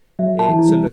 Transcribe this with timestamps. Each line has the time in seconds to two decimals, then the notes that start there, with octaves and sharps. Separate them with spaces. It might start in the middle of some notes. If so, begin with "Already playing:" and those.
0.19 F#3 E5
0.39 A5
0.49 E3
0.59 E4
0.69 G3